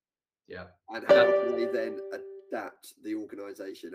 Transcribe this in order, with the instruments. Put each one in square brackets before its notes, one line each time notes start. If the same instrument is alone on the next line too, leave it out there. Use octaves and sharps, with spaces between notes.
[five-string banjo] G4 D5